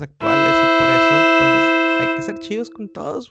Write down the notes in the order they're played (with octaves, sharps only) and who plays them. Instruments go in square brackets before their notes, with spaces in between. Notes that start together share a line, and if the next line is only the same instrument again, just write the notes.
[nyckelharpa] E4 C5